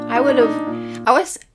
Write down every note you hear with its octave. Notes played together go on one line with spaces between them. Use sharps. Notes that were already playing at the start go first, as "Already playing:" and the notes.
Already playing: A#2 D4
D#4
D4
D#4
A#2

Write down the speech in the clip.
I would have. I was